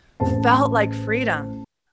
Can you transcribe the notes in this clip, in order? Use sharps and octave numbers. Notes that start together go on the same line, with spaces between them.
A1 G#4 C5 A5